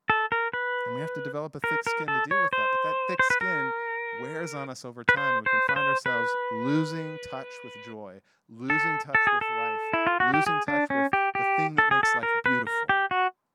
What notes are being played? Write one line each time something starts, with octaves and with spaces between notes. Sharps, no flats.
A4
A#4
B4
A#4
A#4
A4
C#5
C5
C5
B4
A#4
B4
C5
C5
B4
C5
B4
A4
A4
G#4
A4
E4
F4
F#4
G4
G#4
D4
C#4
G4
G4
A4
G#4
A4
A#4
B4
A#4
G4
F#4